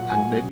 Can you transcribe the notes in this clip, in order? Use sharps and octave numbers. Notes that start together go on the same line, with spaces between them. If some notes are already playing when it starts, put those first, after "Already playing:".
Already playing: A#2 F#3 F#5
G#5
B2 F#3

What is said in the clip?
anh đến